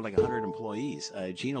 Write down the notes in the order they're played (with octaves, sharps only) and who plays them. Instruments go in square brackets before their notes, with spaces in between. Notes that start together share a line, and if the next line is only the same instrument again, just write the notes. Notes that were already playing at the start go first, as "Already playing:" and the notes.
[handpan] A4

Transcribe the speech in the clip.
like 100 employees, uh, Gina